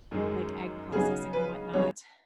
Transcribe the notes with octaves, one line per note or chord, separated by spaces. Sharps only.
F#2 D#3 G#3 D#4
C#3 F#3 B3 D#4 G#4
B4
C#3 F#3 B3 D#4 C#5